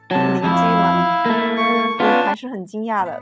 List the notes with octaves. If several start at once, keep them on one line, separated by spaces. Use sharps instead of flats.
C3 F#3 A5
F2 E4 F5
A3 A#3
C#6
B3 C#4 D4 F4